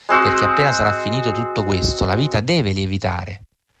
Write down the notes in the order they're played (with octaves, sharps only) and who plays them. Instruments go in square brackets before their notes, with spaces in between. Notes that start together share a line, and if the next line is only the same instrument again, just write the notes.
[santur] G#3 C4 F#4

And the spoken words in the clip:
perché appena sarà finito tutto questo, la vita deve lievitare.